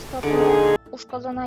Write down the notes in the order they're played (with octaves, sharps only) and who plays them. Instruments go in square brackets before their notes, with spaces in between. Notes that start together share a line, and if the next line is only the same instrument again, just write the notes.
[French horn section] A#2 G#3 D#4 G#4 [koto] D3